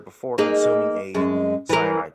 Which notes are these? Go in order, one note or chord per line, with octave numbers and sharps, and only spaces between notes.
A#3 D#4 G#4
F#2 G#3
E3 A#4